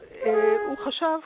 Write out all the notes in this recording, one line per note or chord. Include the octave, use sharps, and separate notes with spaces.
C5
F5
G#4